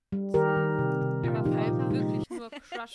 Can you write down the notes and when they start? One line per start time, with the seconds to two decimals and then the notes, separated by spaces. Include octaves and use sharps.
0.12 G3
0.34 D#3 G4 A#4
0.56 D#3
0.79 C3
1.01 C3
1.23 A#2 F4
1.45 F3 D#4 G4
1.68 A#2 F4
1.90 G#3 D#4 G4